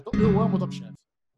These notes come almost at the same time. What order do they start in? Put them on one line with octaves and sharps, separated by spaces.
G#3 F#3 C#3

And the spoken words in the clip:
Então, eu amo o Top Chef.